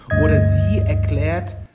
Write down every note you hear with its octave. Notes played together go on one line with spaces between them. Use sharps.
D2 G2 D#5 G#6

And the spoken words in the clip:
oder sie erklärt,